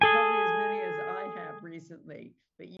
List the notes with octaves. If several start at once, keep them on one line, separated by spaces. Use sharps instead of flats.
G#4 A4 G#5